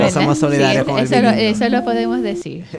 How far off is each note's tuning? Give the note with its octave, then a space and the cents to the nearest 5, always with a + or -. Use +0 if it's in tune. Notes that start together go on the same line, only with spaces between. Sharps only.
D#4 -10
A3 -45
F4 +10